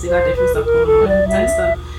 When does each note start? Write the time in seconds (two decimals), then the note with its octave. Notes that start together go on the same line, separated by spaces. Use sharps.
0.07 C5
0.36 B4
0.55 A4
0.65 A#4
0.86 A4
1.08 D5
1.28 E5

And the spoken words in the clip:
They got different stuff going on, Mhm. type stuff.